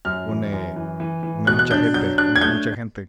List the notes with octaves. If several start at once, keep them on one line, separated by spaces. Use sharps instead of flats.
F#2 F6
E3
F#2
E3
E3
E3
B2 F#6
F#6
D4 G6
F#3 G6
D4 F#6
G#6
A3 G6